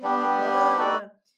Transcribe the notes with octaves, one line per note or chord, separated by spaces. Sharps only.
G3 B3 D4 G4
D#4 F#4 A4 D5